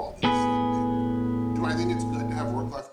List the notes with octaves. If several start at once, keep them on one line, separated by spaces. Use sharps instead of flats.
A2 B3 G#4 B4